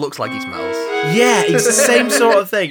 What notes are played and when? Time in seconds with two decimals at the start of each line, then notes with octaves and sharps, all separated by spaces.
0.23 C4 C#6
0.53 E4 A#4
0.87 G#4 F#5
1.16 G#4
1.67 A3 D#5
2.05 C#4 G#4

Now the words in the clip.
looks like he smells? Yeah, it's the same sort of thing.